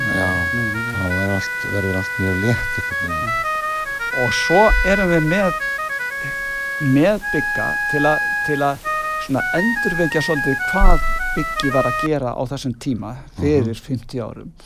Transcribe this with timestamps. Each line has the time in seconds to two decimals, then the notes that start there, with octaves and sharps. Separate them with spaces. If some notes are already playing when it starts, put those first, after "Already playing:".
Already playing: C#5
0.74 A#4
0.92 A#4
1.10 B4
1.27 B4
2.82 B4
2.91 C#5
3.09 D#5
3.27 E5
3.44 D#5
3.62 D#5
3.86 C#5
4.00 A#4
4.11 B4
5.07 B4
5.25 B4
5.42 D#5
5.60 C#5
5.78 D#5
5.89 C#5
5.99 B4
6.11 C#5
7.23 G#5
8.85 D#5
9.03 D#5
9.39 F#5
9.58 A#5
9.76 G#5
9.94 G#5
10.11 A#5
10.35 G#5
10.59 F#5
10.84 E5
11.01 E5
11.19 F#5
11.37 E5
11.56 D#5
11.63 C#5
11.71 D#5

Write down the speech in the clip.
þá allt, verður allt mjög létt og svo erum við með með bygga til að, til að endurvekja svolítið hvað byggi var að gera á þessum tíma fyrir 50 árum.